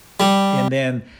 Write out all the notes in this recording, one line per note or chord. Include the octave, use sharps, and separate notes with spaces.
G3